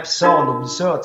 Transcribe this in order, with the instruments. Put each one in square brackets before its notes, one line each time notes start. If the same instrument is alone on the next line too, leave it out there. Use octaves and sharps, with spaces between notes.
[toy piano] D4 D#4 F4 F#4 A#4 D#5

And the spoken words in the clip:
Puis ça, on oublie ça.